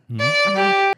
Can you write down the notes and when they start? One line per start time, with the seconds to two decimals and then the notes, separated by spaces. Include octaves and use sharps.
0.20 D5
0.57 G4